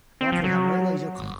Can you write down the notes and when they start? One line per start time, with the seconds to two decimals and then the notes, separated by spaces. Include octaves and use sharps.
0.21 C4
0.32 F3
0.44 F#3